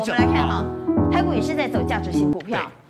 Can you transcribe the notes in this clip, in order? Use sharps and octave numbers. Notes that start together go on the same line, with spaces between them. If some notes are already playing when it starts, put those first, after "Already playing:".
E2 E4
B2
E4
E2 D4
B2
E2
D3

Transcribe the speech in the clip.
我们来看哈，台股也是在走价值型股票，